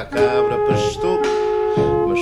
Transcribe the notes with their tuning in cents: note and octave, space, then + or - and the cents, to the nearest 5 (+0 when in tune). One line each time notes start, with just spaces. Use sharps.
G#4 +15
G#4 +40